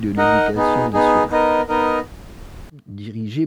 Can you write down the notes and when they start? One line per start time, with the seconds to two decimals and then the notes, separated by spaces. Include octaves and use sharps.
0.17 D#4 A#4 D#5 F#5
0.56 B3 D#4 G#4
0.93 B3 D#4 G#4
1.31 B3 D#4 A#4 D#5
1.68 B3 D#4 A#4 D#5